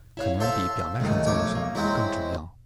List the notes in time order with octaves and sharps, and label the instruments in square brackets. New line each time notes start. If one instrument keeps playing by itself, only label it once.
[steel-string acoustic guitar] E4 C#5 F5
[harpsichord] A4 E5 F5 [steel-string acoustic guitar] C5
[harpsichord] C#2 D#3 [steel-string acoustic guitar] F3 A3
[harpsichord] B1 C#5 D6
[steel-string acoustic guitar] A#3
[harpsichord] F#3 G#3 C4 [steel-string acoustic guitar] E4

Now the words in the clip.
可能比表面上做了什么更重要。